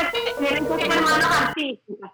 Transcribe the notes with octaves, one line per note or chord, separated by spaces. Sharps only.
A#4
B4
D5
D2 B4 D#5
A#4 D5
D#5
D3 F#3 A#4 D5
B4 D#5
D2 D5 F5
F5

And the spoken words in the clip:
tienen que ser manos artísticas.